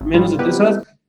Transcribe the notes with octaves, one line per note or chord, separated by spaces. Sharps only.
G#1
G#2 C#3 G3 G#3 F4
B3 C4 D#4 E4 G4 B4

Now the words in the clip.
menos de tres horas,